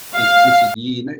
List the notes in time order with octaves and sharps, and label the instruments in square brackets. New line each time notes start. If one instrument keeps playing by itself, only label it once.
[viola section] F5